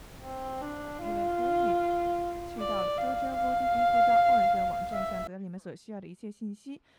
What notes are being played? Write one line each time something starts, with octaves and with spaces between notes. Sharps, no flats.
C4
D4
F4
D5
F5
F5
E5